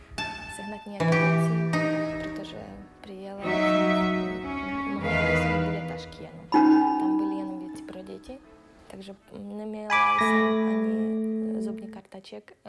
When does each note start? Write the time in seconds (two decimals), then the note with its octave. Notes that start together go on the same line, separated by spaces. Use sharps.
0.18 A5
1.00 E3
1.12 G4
1.73 D#4
3.41 F#3 D#4 E5
4.43 C#4
5.00 E2 D#3 B4 F5
6.52 C#4 D#4 B5
9.90 G#5 B5 D6
10.19 A3 A#6